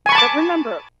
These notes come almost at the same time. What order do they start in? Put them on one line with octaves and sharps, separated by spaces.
G#5 C#6 B5 A5 D6